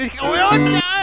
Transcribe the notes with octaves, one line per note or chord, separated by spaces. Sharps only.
F4 A#4 B4
D#4
D3 B3 D4
C5 F#5 A5 C6